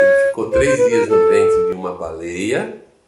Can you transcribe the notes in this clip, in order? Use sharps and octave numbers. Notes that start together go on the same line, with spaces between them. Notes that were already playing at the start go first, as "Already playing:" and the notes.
Already playing: C#5
C5
C5
B4
A#4
A4